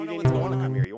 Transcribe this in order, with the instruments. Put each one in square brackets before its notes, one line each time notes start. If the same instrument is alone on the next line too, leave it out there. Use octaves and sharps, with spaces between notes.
[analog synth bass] C3